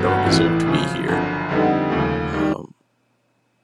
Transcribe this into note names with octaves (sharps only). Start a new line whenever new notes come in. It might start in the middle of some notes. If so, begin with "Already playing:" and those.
Already playing: G1 G2 D3 F#3 B3
A1 A2 E3
F#2 C#3 F3
G1 F#2 D3 F3
F2 D3 G3 B3 D#4
D#2 C#3 F3 A3
D#3 G3